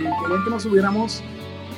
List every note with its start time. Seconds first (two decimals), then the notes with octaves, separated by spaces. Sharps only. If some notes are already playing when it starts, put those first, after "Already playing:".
0.05 F5
0.12 A5
0.18 C#6
0.25 F6
0.31 D6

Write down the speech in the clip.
querían que nos hubiéramos,